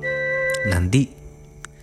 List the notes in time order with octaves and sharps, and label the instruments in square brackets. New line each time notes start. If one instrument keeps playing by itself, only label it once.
[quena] C5 [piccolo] B6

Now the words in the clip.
nanti